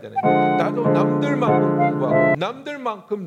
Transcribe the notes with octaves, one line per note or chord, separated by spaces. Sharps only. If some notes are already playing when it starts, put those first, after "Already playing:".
G5
D3 F3 G#3 F#5
D3 F3 G#3
D3 F3 G#3 F#5
F5
D3 F3 G#3 E5